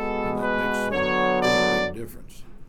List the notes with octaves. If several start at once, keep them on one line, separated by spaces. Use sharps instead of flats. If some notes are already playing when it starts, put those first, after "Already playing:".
Already playing: B2 G#3 B3 A4
B4
D3 F#3 B3 C#5
D5